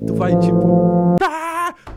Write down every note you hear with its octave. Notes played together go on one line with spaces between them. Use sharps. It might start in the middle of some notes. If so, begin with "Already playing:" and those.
Already playing: A1 A2 E3
F3
F3